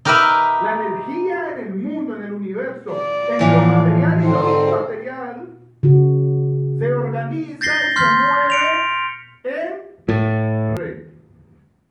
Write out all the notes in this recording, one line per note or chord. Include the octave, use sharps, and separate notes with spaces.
D#4 G4 A#4 B4 E5 B5
D5
A2 E3 F3
G#2 D3 C4 C5
C#3 F#4
G6 A6 A#6 C7 G7
C6 F6 G6 B6
C#7 D7 F7
A2